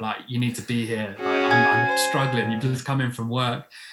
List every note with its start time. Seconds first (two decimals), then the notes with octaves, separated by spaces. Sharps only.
1.20 C#4 F#4 G#4
1.51 G#5 G#6
1.86 C5
2.36 A#2